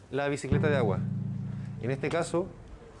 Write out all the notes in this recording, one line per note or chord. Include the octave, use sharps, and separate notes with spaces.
A2 C#3 F3 G3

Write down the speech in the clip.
la bicicleta de agua. En este caso,